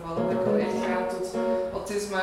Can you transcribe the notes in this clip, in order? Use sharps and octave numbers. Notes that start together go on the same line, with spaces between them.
F#3 A#3
F#3 A#3
G#3 B3
F#3 A#3
F#3 A#3
F#3 A#3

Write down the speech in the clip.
vallen. Dat kan echt gaan tot autisme,